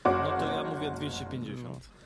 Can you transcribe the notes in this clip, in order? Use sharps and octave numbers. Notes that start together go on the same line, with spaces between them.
F#1 F#4 C#5 D6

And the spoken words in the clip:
No to ja mówię 250.